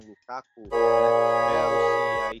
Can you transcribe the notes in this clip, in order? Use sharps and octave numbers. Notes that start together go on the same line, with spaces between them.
A#2 G#4 C#5 B5